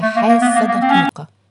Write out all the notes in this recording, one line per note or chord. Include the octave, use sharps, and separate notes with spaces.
A3
A#3
A#3
B3
A#3
A#3
C4
C#4